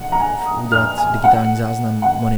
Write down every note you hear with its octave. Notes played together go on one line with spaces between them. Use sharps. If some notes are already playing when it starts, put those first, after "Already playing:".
Already playing: F#5
A#5
G#5
D#6
F6
G#5
F#5
F#5